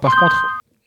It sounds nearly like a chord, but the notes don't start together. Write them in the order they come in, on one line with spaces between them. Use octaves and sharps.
C6 G6 D#6